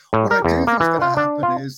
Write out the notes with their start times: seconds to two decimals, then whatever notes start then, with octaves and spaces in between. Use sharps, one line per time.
0.13 A2
0.31 A#4
0.45 E2
0.67 A#3
0.80 E3
1.02 F4
1.17 D4
1.43 F4